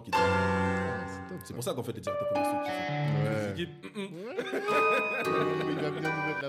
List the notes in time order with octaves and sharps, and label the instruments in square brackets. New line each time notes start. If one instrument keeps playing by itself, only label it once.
[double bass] F#2 [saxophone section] C3 [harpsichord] E3 C5 [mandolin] A5 C6 F6
[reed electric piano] D5
[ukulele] D4 E4 G#5
[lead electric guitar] C#5 F#5
D3
[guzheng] G#3 A3 E4 [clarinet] D#6
[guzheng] F#2 D#3 G4 [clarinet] F#4
[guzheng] B4 D5 F#5 [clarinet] G5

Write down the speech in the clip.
qui dois être là. Ah, c'est top. C'est pour ça qu'en fait, les directeurs commerciaux, ils kiffaient. Ouais. Les équipes, mm, mm, il va venir nous mettre la